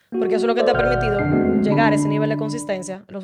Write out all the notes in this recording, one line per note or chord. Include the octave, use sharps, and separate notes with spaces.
A#3 F#4
A4 C5 D5 E5
G#1 B2 F#5 F6 G6
F2 D3 D#3 D4 C7
G#3 A3 B3 C4 F#4
D3 D4 B5